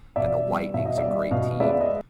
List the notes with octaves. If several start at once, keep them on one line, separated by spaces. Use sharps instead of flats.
B2 D5 E5
G3 B3
B2 E5
D#5
D5 E5
G3 B3
B2 D#5 F5
G#3 B3 D5 E5
D#5